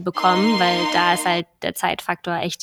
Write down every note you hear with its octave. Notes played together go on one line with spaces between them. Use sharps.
A#3 D#4 C6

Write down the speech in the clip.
bekommen, weil da ist halt der Zeitfaktor echt.